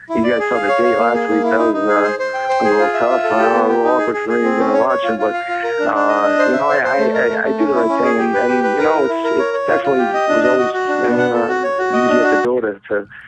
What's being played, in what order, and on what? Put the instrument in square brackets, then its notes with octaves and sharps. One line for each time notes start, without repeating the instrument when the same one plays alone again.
[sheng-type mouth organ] E4
D5
G#4
F5
C#5
F5
A#3
G#4
A#3
E4
D#4
D#4
G#4
C5
C5
G5
C5
G#4
F4
E5
F4
A4
G4
B3
G4
D#4
G#4
G#4
G#4
C4
C#4
C#5
C#5
F4
F4
F5
F4
A#4
D4
D4
D#5
D4
C5
E5
C5
C5
A3
A#4
A3
A3
C#4
E4
C#4
G#4
G4
B4
G4
B4
A#4
E4
E4
A#4
C#5
C#5
F4
F4
G4
D#5
D4
D#5
F#4
F#4
D4
B3
F#5
A4
F#4
C#5
F#4
D#5
D4
F#4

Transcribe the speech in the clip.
You guys saw the date last week. That was uh, that was a little tough. Uh, a little awkward for me, you know, watching. But uh, you know, I, I, I, I do the right thing, and and you know, it's it definitely was always you know uh, easy at the door to, to